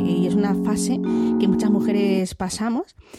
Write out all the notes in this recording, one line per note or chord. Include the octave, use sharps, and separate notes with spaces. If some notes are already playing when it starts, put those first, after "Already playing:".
Already playing: F#3 A#3 C#4 G#4
A#3 D#4 F#4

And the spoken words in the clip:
Y es una fase que muchas mujeres pasamos